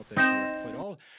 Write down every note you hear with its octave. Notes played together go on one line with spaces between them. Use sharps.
C4 D#4 A#6 E7